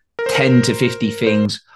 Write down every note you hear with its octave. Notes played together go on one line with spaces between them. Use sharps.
A#4
C5
A#4
C5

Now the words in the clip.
10 to 50 things